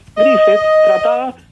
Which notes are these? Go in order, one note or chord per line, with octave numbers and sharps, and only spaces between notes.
D#5